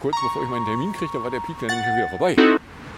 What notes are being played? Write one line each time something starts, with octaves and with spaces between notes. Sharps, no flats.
A#5 C#6
F#5 A6
C4 D#4 E4 F#4 A4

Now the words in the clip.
kurz bevor ich meinen Termin kriegte, war der Peak dann nämlich schon wieder vorbei.